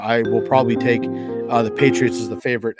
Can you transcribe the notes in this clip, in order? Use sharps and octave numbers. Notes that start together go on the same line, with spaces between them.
F3 G4
A#2
G4
C4
F3
A#3
G#4
C4 F4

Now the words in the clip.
I will probably take uh, the Patriots as the favorite